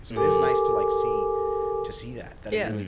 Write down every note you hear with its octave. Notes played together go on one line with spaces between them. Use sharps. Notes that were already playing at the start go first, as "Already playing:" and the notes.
G4 A4 A#4 G#5 D6